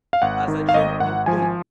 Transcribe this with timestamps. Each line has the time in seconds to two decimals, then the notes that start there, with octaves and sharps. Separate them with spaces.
0.13 F5
0.22 G#1 F#5
0.48 D#3
0.69 F5
0.74 G#1 D#5
1.00 G#1 F#5
1.26 F3 G#5